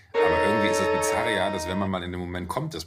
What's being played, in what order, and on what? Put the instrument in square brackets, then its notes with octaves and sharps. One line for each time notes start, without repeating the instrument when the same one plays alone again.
[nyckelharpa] D#4 [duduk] A4 [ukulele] A#4 [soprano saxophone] C#5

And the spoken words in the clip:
aber irgendwie ist das Bizarre ja, dass wenn man mal in den Moment kommt, dass